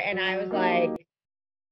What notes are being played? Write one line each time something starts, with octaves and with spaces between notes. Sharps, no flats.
F#3
A#3 D#4 G4